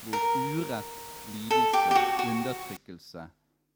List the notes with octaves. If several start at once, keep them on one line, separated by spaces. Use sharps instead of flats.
A#4
A4
G4
G4
F#4
F#4